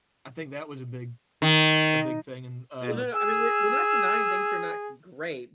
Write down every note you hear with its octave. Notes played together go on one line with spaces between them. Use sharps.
D#3
G#4 E6